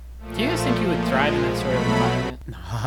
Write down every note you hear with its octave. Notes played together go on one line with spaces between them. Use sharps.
A#2 F3 A3
A#2 F3 G#3
B2 F#3 A3 B5